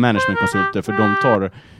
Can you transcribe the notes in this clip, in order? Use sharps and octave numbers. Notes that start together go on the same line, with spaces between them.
C5
A#4
G4
G4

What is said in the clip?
managementkonsulter, för de tar